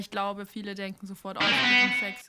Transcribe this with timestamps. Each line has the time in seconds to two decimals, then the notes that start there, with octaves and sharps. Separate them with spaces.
1.41 D#3
1.46 A#3
1.52 C#3
1.57 C3
1.62 B3